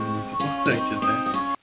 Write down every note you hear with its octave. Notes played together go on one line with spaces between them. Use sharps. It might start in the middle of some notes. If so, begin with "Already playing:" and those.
Already playing: G#3 C4 C#6
C#4 F4
F4
C4 D#4
C#6
C4 D#4 D#6
F#4
C#4 F4 C#6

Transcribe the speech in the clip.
muito importantes, né?